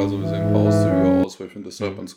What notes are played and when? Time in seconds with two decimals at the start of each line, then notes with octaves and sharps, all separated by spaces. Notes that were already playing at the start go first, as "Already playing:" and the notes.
Already playing: G#2 D4
0.17 E3
0.40 G#2
0.64 E3
0.87 F#2 C#4